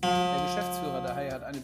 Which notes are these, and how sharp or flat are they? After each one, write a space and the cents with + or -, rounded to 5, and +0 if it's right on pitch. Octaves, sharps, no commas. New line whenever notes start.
F3 +40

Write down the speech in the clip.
Der Geschäftsführer der Haie hat eine